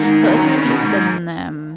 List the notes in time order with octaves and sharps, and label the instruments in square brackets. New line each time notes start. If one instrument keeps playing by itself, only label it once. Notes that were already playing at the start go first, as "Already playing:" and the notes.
Already playing: [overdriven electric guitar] G#2 [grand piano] D#3
[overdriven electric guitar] F#3
D#3
C#3
B2
G#2